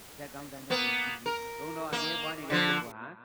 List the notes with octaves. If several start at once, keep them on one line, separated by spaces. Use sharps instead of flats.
A#3 B3
A#4
A#3
D3 F3